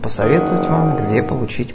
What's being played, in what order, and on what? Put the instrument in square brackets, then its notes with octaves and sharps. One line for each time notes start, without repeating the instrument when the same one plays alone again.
[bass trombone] F#1 [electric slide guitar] D#3 [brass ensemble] A#3 F#5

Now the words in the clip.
посоветовать вам, где получить